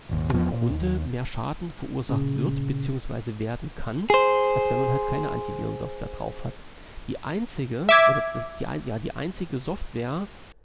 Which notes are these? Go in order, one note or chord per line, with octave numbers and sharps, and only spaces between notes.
D#1 G#1 D#2
E2 F3 B3
A#2
D#2
A#2 C#3
G#4 C5
E5 D6 G#6